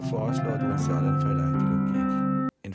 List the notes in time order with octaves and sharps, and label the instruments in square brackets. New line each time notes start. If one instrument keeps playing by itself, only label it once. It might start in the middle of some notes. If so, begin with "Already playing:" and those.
Already playing: [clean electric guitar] D2 C3 F3
C4
F4
D4
C4
F2 D3 F3
A3
C4
C4
D2 D3 G3
C4